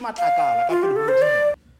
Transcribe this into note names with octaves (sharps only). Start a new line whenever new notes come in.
F5
F4
G4
A4
C5
D5